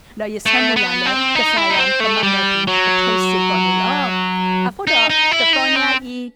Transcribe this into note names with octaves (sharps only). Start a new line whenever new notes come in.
A3
B3
C4
D#4
E4
D#4
C4
A3
G3
F#3
D#4
D#4
E4
D#4
C4